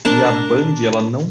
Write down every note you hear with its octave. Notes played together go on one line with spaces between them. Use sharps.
D4 A#4 A5